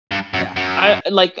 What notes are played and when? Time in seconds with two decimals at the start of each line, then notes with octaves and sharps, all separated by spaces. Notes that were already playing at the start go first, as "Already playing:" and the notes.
0.11 G2
0.34 F#2
0.57 F#2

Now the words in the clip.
Yeah. I like.